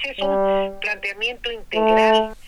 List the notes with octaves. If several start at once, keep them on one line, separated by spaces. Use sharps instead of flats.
G3
A3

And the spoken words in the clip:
es un planteamiento integral,